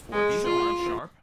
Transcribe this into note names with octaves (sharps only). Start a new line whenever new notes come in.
G#3
F4